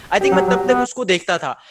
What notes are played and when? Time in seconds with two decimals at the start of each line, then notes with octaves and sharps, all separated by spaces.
0.21 G4
0.31 F#3 F#4
0.48 F#3
0.64 B3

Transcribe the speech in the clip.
आई थिंक मैं तब तक उसको देखता था।